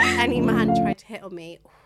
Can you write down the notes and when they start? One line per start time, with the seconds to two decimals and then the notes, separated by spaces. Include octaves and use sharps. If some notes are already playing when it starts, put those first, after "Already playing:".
Already playing: F2 F3 A3 C#4 F#5
0.33 C#2 C#3 F3 A3 D4
0.68 F5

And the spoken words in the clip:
Any man tried to hit on me, oh